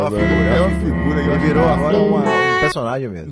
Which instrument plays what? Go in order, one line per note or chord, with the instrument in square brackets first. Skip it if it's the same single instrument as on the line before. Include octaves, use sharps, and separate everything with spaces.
[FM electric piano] D2 G#3 [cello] F3 E4
[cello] E2 F3
[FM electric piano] C2 F#3 F#5
G3 G#3 D#4
[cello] F#4 [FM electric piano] A4 C5 G#5